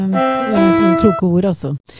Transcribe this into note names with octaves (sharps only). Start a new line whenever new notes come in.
C4 E5
E4 E5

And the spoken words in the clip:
eh, kloke ord, altså.